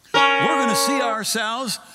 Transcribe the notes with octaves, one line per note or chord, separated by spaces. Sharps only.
C#4 A#4